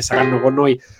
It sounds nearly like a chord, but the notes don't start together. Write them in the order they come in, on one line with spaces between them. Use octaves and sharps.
G4 F4 D#5 G#4